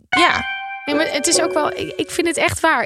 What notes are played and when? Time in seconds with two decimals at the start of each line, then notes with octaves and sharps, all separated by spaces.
0.13 F#5 C6
0.29 G5
0.91 A4 D5 G6
1.33 F#4 C#5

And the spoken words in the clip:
ja, Nee, maar het is ook wel... Ik, ik vind het echt waar.